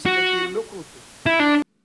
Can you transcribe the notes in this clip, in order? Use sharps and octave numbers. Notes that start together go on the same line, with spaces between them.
F#4
E4
D4